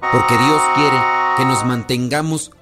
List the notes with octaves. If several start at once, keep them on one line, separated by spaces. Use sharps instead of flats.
C4 F#4 D#5 A#5 C#6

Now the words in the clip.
porque Dios quiere que nos mantengamos